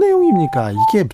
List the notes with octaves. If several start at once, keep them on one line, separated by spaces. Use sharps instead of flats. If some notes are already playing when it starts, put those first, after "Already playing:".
G5
A5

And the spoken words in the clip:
내용입니까? 이게